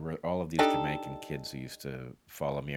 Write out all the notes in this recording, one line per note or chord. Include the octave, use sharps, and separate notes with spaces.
D4 D#4 G4 A4